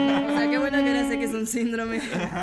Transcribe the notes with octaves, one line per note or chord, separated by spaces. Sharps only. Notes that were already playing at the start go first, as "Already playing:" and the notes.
Already playing: C#4
D4
C#4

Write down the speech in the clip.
O sea, qué bueno que ahora sé que es un síndrome,